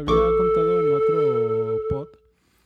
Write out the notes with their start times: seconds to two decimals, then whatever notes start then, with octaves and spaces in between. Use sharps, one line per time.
0.07 A#1 A4 C#6 D6